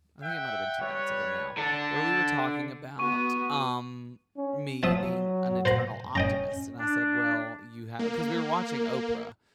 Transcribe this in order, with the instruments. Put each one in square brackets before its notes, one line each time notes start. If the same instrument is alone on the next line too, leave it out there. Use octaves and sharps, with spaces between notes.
[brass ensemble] E5 F#5 G5
G3 B4 C#5
[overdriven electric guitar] D3 D4 [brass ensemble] A5
[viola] B3 F#4 [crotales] C#6 D#7
[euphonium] C#4
[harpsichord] F3 E5 D#6 [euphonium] F#3
[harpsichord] C5 F#5 A#5
[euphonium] C#4 [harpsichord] D#5 G5 A#5
[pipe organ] D4
[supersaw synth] A#3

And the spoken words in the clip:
I think it might have been two nights ago now, where we were talking about um, me being an eternal optimist. And I said, well, you have, because we were watching Oprah.